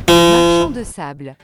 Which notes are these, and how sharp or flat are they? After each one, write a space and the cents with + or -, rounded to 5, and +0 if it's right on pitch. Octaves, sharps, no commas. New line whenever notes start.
F3 -40